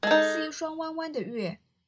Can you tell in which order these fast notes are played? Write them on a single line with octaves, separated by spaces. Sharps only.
G#3 A4 D#4